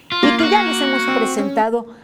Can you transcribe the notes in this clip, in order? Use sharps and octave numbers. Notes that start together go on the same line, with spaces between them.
F4
A#3
F4
F#4
C4
C#4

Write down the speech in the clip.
y que ya les hemos presentado